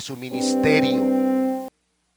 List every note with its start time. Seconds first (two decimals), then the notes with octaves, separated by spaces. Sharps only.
0.32 G2 C4
0.93 C4